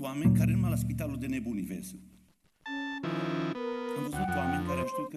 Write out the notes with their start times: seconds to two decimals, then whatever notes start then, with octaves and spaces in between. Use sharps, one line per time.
0.25 D2 A#2 F#3 A#3
2.66 C#4 A5
3.03 D#3 F3 E4
3.55 B3 A#4
4.13 D2 F#5 G5 F#6
4.28 F2
4.67 C5 C6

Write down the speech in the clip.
oameni care numai la spitalul de nebuni vezi. Am văzut oameni care am știut că